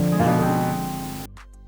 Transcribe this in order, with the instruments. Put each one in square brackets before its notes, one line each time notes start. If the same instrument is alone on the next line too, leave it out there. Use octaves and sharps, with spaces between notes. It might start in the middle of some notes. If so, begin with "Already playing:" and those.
Already playing: [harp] D3 F3 C4
G#3
[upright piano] A#2
B2
[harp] C4